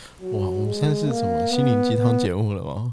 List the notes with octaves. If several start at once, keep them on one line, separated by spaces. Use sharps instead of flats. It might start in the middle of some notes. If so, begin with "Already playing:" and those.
F#3
G#3
A#3
B3
B3